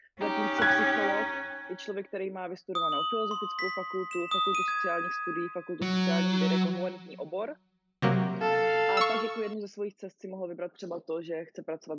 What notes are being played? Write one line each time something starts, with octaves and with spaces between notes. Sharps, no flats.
C#4 D#4 G4
F#6 G#6
D#6
F#7
C6
B6
E7
D#6
D#7
G#6
F#3
C3 F#3 A#3
A4 F5
C#6 E6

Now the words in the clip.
zatímco psycholog je člověk, který má vystudovanou filozofickou fakultu, fakultu sociálních studií, fakultu sociálních věd jako humanitní obor. A pak jako jednu ze svých cest si mohl vybrat třeba to, že chce pracovat